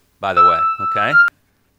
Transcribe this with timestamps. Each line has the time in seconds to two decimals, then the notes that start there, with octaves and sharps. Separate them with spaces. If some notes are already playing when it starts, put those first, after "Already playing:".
0.37 E6
1.09 F6